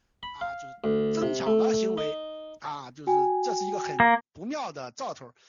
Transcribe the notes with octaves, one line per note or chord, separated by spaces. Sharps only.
B5
F5
D2
C3
A3
D#4
F#4 G5 G#5
A#3